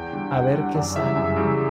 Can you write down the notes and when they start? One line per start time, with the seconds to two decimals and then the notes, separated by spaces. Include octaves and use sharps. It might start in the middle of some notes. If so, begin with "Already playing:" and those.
Already playing: E2 G5
0.13 D3 G3
0.34 E2 F#5
0.55 D3 G3
0.74 F#2 D5
0.95 C#3 E3 G3 E5
1.16 F#2
1.36 C#3 E3 G3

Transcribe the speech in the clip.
a ver qué sale.